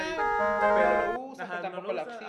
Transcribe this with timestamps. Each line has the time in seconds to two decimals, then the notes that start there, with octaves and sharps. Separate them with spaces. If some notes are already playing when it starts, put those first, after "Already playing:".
0.17 G#4 A#4
0.39 G#3
0.61 G#3 C5
0.69 A#4
0.79 F4 C5